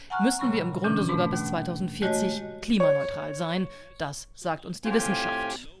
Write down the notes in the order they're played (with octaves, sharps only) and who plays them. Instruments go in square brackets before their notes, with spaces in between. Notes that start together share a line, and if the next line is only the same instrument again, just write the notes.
[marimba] F#5 G#5 A#5 C#6 F6 F#6
A#2 C#3 G3 B5 C#6
B2 D3 E3 C#4 D4
G#2 B2 A3
D#2
G#3 A3 F#4 G4 C#5 D#5
[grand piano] C#5
[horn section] A2 C4 F4 G4 G#5